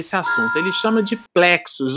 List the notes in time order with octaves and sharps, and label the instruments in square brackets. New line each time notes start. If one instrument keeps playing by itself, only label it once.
[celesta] A#5 B5 F6 G#6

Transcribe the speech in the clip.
esse assunto. Ele chama de plexos